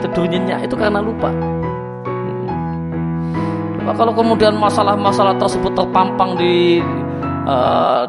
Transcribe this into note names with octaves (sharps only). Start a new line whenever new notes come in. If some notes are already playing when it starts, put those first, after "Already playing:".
Already playing: B2 G#3 B3
E5
B2 G#3 B3
E2 E3 B3
E2 E3 B3 F#5
G#5
B2 F#3 B3 B5
B2 F#3 B3 C#6
E2 E3 B3 G#5
E2 E3 B3
G#2 E3 G#3 B5
G#2 E3 G#3
G#2 E3 B3
G#2 E3 B3
B2 F#3 B3 B5
F#5
B2 F#3 B3
B2 G#3 B3
B2 G#3 B3 G#5
F#2 C#3 E3 B3 C#6
F#2 C#3 E3 B3 E6
B2 B3 G#5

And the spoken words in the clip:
tidur nyenyak itu karena lupa. Hmm. Kalau kemudian masalah-masalah tersebut terpampang di uh,